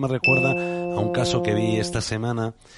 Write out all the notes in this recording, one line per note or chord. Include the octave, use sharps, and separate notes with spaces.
F3 E7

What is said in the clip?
me recuerda a un caso que vi esta semana